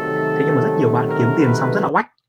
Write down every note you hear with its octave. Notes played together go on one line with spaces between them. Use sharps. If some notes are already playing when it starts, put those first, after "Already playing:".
Already playing: C3 D#3 F#3 A3 A4
A#4
B4